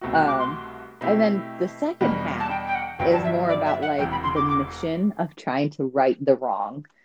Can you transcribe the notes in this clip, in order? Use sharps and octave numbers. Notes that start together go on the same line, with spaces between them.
C2 B2 A3 C4 F#4
F#6
D6
C6
B2 A3 C4 E4 G4
E2 B2 G3 D4
A5
G5
G5
F#5
G1 G2 F#3 B3 D4 G5
A5
E5
D5
E5
F#5
E1 E2 C3 E3 G5
B5
C6
D6
D6